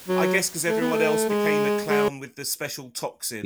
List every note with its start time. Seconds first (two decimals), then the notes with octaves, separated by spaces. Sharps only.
0.08 F#3
0.69 A3
0.80 B3
0.92 A3
1.29 G#3
1.90 G#3